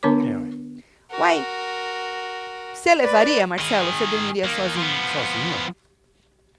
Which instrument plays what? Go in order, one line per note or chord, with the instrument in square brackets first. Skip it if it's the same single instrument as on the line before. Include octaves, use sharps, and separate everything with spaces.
[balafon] D3 B3 D4 A#4 C#5 D6
[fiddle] F#4 A#4
[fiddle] B4 B5 [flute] D5
[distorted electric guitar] D#3 G#4
D#3 A#3
F3 B3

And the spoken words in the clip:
É, ué. Uai, você levaria, Marcelo? Você dormiria sozinho? Sozinho, ué.